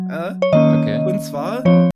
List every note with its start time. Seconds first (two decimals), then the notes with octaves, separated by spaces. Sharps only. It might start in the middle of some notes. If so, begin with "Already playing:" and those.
Already playing: F#3
0.42 C#5
0.53 D#3 A#3 C#4 D#5
1.65 F3 C4 C#5